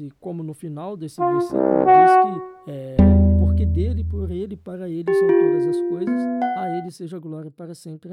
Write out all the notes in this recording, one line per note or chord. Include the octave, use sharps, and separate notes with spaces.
F4
C2
F#4
E2 G3
G4
F4
B3
F#5